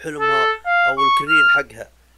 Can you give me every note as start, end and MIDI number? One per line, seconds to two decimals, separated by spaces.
0.20 0.54 69
0.66 0.89 77
0.97 1.19 85
1.28 1.56 89